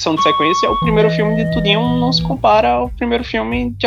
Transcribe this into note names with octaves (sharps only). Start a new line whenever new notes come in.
C#6
E3
D#5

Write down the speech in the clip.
são de sequência, o primeiro filme de Tudinho não se compara ao primeiro filme de